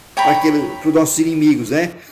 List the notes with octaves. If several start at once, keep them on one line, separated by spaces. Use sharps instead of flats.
C#5 G5 A#5 B5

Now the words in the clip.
para, aquele, para os nossos inimigos. Né?